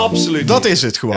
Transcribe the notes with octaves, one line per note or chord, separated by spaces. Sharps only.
F3 A#3 D4
A#2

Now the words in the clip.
Absoluut Dat niet. is het gewoon.